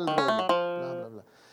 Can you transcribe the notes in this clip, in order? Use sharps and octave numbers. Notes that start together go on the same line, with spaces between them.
D#3
C#4
A3
F#3
F3